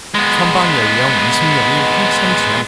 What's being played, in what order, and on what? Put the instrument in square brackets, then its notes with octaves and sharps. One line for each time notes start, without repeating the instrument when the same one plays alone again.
[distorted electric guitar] G#3 B3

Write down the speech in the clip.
선박 연령 20년이 한참 지난